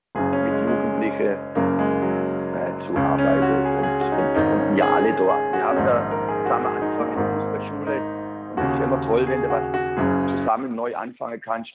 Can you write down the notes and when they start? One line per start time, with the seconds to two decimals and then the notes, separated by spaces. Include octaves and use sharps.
0.15 F#1 F#2 C#3 G#4
0.33 C#4
0.50 G#3
0.67 G#3
1.55 F#1 F#2 C#3 A#3
1.79 G#3
2.02 F#3
2.96 C#2 C#3
3.18 C#4
3.42 F#4
3.65 G#4
3.83 G#4
4.01 F#4
4.12 D#4
4.18 C#4
4.36 G#1 G#2 D#3 D#4
4.59 C#4
4.82 G#4
5.06 G#4
5.29 G#4
5.53 F#4
5.69 C#4
5.76 A#1 G#2 D#3 D#4
6.11 A#4
6.29 G#4
6.46 F#4
6.64 G#4
6.82 D#4
6.99 A#3
7.16 G#1 G#2 D#3
7.87 D#4
8.57 D#2 C#3 F#4
9.27 G#4
9.50 F#4
9.74 F#4
9.97 F#1 F#2 C#3 G#4